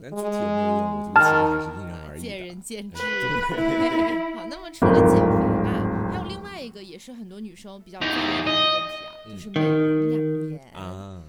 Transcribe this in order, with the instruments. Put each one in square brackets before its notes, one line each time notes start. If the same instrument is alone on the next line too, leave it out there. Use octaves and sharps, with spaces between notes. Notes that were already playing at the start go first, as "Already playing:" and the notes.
[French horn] G#3
[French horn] D#3 [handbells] A5 F6
[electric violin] B4
E4
[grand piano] D1 G#1 F2 F3 A#4
[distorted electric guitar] E2 D#4
D#5
[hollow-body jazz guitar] D#3